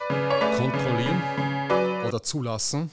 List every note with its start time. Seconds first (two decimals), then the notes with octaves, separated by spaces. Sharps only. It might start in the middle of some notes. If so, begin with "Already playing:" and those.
Already playing: B4 D5
0.10 C#3
0.30 C#5
0.41 A3 B4 D5
0.74 C#3
1.06 C#3
1.37 C#3
1.70 F#3 B4 D5